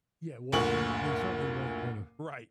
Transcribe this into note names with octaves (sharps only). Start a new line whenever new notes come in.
F#1 D2 A#2 C#6 F#7